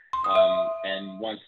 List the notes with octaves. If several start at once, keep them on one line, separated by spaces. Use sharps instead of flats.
C6
D#6
E5